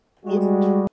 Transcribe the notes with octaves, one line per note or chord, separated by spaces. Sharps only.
G3 G#3 F#4